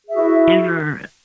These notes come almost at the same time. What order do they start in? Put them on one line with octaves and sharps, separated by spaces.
G#4 E5 F#4 E4